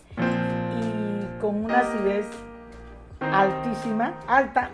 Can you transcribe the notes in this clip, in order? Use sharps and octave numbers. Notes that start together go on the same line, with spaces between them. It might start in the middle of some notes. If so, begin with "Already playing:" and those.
A#2 F3 C4
A#3 G4 D#5
D#3 C4 D#4 C5